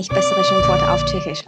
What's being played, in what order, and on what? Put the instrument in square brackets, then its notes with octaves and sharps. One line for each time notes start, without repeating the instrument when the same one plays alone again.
[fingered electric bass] C3 [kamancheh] D5 [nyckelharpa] D6
[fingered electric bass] A#1 A#2 D3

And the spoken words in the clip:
ich bessere Schimpfworte auf Tschechisch.